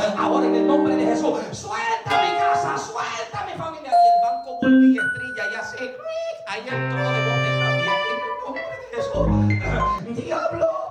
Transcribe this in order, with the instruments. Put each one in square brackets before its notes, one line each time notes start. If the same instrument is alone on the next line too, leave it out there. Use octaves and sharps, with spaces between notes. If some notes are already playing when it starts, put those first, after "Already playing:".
[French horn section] G3 D#4
[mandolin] G#4 F5
[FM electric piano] F5
C4
F#6
[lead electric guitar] C3 C4
[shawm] D5
[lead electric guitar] B5
E5
[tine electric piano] C#5
A1
G#2
C7
G#1
C6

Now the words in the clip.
Ahora en el nombre de Jesús, suelta mi casa, suelta mi familia. Y el banco vuelve y estrella y hace, ahí el tono de voz te cambia. En el nombre de Jesús, diablo,